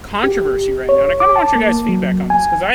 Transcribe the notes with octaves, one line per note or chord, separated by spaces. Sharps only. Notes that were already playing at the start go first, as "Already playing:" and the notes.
G4
C#5
D6
A5
A#3
F#3
G#5